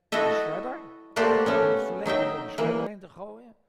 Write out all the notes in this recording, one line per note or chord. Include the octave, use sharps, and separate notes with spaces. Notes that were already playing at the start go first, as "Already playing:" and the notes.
E4 F#4 A4 D#5 E5
A3 A#3 F#4 G4 C5 D5
A3 B3 C#4
F#3 D#4 E5 G5
E3 A#3